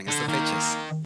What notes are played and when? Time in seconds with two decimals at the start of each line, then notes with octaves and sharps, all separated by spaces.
0.08 D3
0.28 D#3 A#3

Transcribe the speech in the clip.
En estas fechas.